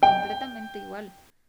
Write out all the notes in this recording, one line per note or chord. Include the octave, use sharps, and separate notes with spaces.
G5